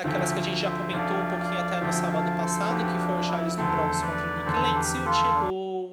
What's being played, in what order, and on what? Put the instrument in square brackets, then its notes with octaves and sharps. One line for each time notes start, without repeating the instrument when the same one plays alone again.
[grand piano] D2 D3 F3 C4 F4 [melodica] E5 G5
[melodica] C5 E5
[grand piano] D2 D3 F3 C4 F4 [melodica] D5 F5
[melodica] G5
D5 F5
[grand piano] D2 D3 F3 C4 F4 [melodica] E5 G5
[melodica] F5 A5
A4 C5
[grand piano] D2 D3 F3 C4 F4 [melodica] G4 B4
[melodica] D4
E4
[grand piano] E2 D3 A3 [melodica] A4 C5
[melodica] B4 D5
[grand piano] E2 D3 A3 [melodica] A4 C5
[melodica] G4 B4
F4 A4
D4